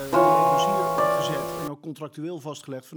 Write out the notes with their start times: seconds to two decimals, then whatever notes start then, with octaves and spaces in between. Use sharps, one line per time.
0.12 E3 F4 C#5
0.98 D5